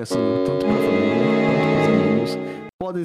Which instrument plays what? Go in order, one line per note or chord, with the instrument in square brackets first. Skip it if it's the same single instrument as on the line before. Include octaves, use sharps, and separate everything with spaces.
[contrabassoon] F#2
[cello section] D#3 A3 G#4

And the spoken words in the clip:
assumir tanto pra família quanto pros amigos. Podem